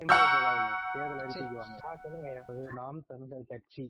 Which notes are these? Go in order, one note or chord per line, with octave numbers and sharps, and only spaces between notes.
F#5 A#5 C#6 E6 F6 G6